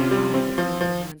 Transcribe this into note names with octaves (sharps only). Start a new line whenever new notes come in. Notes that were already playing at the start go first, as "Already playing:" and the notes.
Already playing: C3 C#4 F4
G3
C4
F3
F3